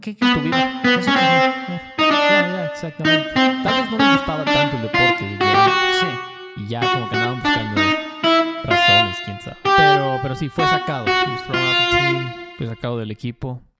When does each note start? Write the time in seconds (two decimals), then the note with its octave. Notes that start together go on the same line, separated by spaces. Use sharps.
0.22 B3
0.52 C4
0.84 B3
1.07 C#4
1.16 C4
1.99 D#4
2.11 D4
3.05 D#4
3.36 C4
3.68 C4
3.99 C#4
4.47 D4
4.94 F4
5.41 F#4
5.54 G4
5.68 F#4
6.83 F#4
7.14 F#4
7.45 D4
7.77 D#4
8.24 E4
8.71 F4
9.66 G4
10.59 F#4
11.07 F#4
11.54 F4